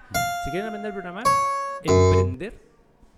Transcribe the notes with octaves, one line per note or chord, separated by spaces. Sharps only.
F5
C#5
F#2